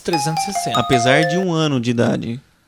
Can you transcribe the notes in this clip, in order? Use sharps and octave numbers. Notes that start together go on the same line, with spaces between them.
G#5
G5
F5
D#6
F5
C5
A6